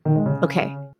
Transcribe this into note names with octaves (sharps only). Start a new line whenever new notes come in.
D#3
G#3
C#3